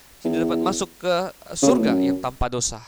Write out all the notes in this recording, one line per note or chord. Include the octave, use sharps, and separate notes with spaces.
E2
C#3
B2
A2
F#2